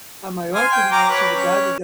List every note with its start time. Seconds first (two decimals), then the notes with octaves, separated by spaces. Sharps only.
0.54 C5 F5 G#5
0.72 G5
0.92 F#3 A#5 D6
1.10 B4 C#5
1.32 C#4